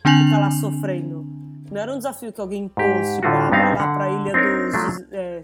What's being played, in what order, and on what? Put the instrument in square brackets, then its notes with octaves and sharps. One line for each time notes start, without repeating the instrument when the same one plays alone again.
[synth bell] D3 C4 D4 G#5 F7 F#7
[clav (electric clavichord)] G#2 G4
A2 D3 A3 F4 F#4
G2 G3 B3 C4 D#4 F5
D3 F#5
C4 D4 D#4 A#4 C#5
F3 F#3 A3 D4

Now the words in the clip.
ficar lá sofrendo. Não era um desafio que alguém impôs, tipo, ah, vai lá pra ilha dos, é,